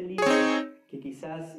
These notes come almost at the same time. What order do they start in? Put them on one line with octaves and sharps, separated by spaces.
G#4 C#5 C4 D#4